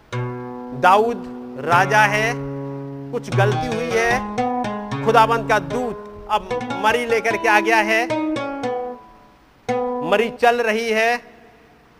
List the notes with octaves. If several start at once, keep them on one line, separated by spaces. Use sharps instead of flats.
B2
C#3
B2
D#3
E3
F#3
G#3
B3
G#3
C#3
G#3
B3
B3
C#4
D#4
C#4
E4
D#4
C#4
B3
B3